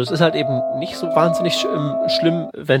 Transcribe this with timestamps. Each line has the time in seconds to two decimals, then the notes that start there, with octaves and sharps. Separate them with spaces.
0.06 A3 D#5 F5
0.28 A3
0.50 C4
0.70 A3
0.92 C4 D5 E5
1.13 D#4 C#5 D#5
1.35 D#4 C5 D5
1.56 C4 C#5 D#5
1.77 A3 D5 E5
1.99 A3
2.20 C4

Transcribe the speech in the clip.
es ist halt eben nicht so wahnsinnig sch ähm, schlimm, wenn